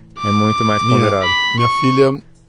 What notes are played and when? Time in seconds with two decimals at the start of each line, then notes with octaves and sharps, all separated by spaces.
0.19 D6
1.24 B5
1.59 C#6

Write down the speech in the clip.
É muito mais Minha, ponderado. minha filha,